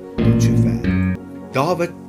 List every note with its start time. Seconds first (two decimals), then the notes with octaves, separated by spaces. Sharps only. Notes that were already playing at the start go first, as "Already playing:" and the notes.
0.18 A1 A#2
0.84 F#2